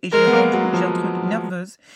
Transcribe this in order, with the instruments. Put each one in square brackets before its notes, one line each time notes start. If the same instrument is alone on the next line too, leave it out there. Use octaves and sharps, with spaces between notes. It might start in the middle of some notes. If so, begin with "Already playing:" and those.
[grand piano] G#3 [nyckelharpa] A#4
[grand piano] B3
A#3
F#3
F3